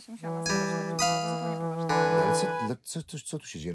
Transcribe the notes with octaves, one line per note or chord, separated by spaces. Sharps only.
E3
G3 G#5
F5 B5 D#6
D3 B4 G#5